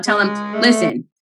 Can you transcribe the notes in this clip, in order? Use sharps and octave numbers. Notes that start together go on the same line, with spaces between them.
G#3
A3